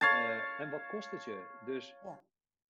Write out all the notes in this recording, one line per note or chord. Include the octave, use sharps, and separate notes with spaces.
C#5 F5 A5